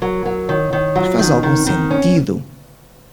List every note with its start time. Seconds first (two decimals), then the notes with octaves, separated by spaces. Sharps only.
0.02 F#3 A#4
0.25 F#3 A#4
0.49 D#3 C#5
0.72 D#3 C#5
0.96 F#3 F4
1.19 D#3 D#4
1.28 C#4
1.35 D#4
1.43 D#3 C4
1.66 D#3 C4
1.91 C#4